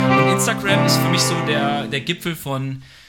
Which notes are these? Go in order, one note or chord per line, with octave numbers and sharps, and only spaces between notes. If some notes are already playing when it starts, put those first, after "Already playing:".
Already playing: C3 G3 C4
G4
C3 E3 A3 D4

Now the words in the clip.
Und Instagram ist für mich so der, der Gipfel von